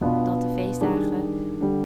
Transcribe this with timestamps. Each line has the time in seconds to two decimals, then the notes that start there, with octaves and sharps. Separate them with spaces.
0.01 B2 B3 D4 F4 B4
0.81 D#3 G3 D4 G#4
1.61 D3 G3